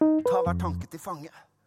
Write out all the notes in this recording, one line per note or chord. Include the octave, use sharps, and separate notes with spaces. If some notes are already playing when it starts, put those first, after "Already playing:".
D#4
B4
F2